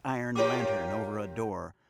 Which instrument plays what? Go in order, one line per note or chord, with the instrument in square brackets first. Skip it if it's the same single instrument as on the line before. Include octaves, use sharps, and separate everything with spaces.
[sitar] F4 G4 A#4 [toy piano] C#5 G5 D6